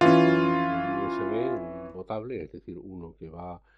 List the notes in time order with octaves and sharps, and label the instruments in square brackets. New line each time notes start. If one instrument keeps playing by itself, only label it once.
[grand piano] E3 C#4 [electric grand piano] F4